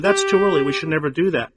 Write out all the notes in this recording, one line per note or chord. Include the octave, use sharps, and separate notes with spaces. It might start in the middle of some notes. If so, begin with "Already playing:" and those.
G4